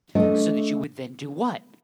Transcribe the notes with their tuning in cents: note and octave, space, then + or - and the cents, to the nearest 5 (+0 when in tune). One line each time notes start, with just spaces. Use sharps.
A3 -15 D4 -35 D#5 +0